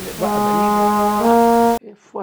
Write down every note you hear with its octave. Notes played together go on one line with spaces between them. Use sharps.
G#3
A#3